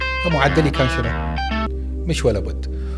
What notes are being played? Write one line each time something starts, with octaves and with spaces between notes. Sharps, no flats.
C5
A#4
F2
E3
D#2
G5
A3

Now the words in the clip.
فمعدلي كان شنو؟ مش ولا بد.